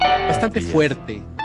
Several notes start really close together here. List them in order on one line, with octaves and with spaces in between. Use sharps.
F#5 D5 G4